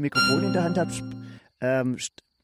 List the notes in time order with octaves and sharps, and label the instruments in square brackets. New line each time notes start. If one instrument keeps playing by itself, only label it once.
[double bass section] A#2 G3 C4 [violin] F6